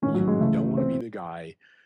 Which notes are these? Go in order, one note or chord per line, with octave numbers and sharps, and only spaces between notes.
A1 G#2 D#3 C#4
F#3
G#3
C#2 C#3 E3 A3
E3 C4